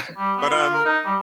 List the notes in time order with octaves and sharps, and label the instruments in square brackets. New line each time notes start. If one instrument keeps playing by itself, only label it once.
[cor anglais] G3
B3
F4
A#4
D#4
G3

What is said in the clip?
but um